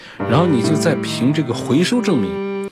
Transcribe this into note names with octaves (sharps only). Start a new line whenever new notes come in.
G2 G3
A2
D#3
C3
G3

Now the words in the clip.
然后你就再凭这个回收证明